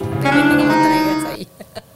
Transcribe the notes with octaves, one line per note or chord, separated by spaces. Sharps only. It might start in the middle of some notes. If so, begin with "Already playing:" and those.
Already playing: D2 C#3 E3 G3
C#3
C#4
E3 D4
D2
D4
G3 D#4